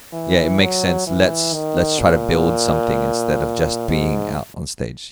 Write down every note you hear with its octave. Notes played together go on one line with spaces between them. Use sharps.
E3
F#3
E3
D#3
A#2
G#2